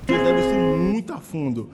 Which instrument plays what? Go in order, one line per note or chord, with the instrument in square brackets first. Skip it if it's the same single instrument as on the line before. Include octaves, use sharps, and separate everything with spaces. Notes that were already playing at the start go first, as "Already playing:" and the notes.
[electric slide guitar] C4 G#4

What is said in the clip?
Então eles levam isso muito a fundo.